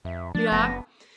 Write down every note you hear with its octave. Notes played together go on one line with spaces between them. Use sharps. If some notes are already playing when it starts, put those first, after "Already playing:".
F2 E5
F3 A3 D4 A6
F#1 B3 D4 A5 A#6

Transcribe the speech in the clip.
Ja,